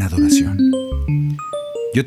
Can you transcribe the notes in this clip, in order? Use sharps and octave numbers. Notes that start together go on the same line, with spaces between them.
D4
C#4
G2
C4
C5
C#2
D3
D#6
D5
A#4